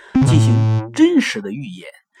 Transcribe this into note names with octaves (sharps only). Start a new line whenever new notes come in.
C4
C#3
B2
A2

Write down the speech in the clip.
进行真实的预演，